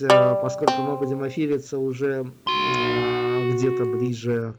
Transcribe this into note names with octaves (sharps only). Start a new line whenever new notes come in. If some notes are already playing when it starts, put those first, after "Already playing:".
G3
C4
F#4 C6